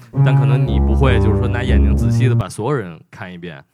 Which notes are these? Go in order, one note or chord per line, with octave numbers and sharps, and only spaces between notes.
C#3
C#2
G2
C#2
A#2